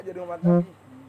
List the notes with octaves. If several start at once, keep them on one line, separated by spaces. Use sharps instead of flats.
F3